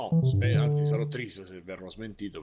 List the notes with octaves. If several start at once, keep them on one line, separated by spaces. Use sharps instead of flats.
E3
C3
G2
A2
D3